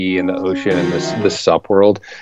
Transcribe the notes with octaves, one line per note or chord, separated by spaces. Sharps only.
C#4
D#3 F3 F#3
E5
G#4